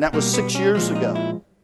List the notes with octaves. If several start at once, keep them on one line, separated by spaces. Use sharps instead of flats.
B2 G3 A#3
B3
C#4
A#2 F3 G#3
D#4
E4